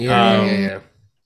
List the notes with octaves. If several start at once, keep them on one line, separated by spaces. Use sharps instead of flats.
G3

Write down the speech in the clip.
Yeah, Um, yeah, yeah, yeah.